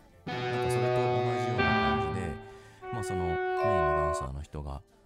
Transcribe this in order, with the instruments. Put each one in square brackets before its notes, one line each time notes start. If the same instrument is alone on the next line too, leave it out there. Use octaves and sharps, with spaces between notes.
[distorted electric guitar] B3 F#4
[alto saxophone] D#5
[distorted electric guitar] A2 [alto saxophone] G4
[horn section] F#4
[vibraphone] D5 E5 C6